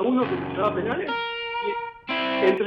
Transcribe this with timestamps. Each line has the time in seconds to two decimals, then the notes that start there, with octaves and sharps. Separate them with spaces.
0.22 C#2 F#2
1.08 A#4
2.09 C4 E4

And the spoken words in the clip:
1 que lo llevaba a penales, y entre